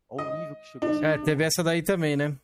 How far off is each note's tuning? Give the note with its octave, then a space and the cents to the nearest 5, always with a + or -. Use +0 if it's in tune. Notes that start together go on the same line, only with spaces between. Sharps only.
D#5 +10
D4 +40